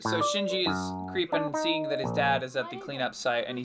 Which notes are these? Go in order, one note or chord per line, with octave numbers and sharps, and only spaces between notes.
A2
D5
F#2
D4
D#4
A#1